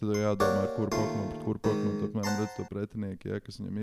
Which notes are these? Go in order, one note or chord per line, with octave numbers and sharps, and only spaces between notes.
C6
A#3 G4 A#4 C#5 D5 F#5
D#2 A3 F4 C6
G#2 D#3
C5 F#5 A5 A#5 C6